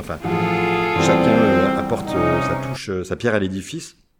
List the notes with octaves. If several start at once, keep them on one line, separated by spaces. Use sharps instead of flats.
A1 F3 F4 G#4 A4
E2 G3 C4
C3 C#4 D#4